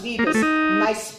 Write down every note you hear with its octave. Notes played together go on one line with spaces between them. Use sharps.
A#3
D#4
A3
D#4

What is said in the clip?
vidas, mas